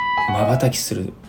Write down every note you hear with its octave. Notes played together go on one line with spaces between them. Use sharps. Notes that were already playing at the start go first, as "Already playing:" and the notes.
Already playing: B5
G#5
F#5
D#5
E5